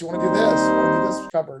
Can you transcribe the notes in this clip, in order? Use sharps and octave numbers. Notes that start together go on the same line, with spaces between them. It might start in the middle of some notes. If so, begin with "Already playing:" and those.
D#2 G3 C4 D#4 C5